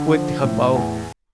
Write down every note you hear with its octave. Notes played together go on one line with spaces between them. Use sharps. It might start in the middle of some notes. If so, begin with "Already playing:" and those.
Already playing: D3
F3
A2
E2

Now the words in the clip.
gut, ich könnte mal